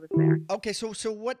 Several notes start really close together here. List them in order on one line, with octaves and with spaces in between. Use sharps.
G4 E4 D#3 F#4